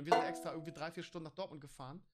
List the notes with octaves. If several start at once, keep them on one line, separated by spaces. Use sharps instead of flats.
B3 E4 F5